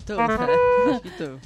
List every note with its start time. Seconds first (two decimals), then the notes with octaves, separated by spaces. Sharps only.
0.18 A#3
0.28 A3
0.38 B3
0.48 B4